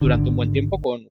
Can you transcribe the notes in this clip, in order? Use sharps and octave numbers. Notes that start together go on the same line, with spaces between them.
G#1 D3